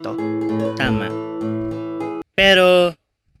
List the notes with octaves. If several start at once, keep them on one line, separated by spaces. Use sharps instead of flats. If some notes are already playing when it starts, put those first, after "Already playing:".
Already playing: E3
A2 G#4
G#4
A2
C#5
B4
A2
A4
E3
A2
E3
E3 G#4